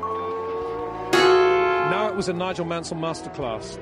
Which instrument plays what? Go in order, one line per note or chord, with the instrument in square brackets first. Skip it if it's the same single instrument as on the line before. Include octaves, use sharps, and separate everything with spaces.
[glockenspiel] C#6
[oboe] F4 [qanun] F#4 [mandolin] G#4 A4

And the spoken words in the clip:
Now it was a Nigel Mansell masterclass.